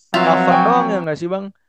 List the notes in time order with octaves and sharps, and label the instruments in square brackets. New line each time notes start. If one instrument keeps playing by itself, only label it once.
[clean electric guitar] F3 C4 B4 [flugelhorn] F#3 [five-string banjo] F4 E5 F5
[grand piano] G5 G#5 C#6